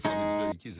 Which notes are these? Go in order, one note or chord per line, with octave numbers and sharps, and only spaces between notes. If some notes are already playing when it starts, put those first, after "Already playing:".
G#3 D#4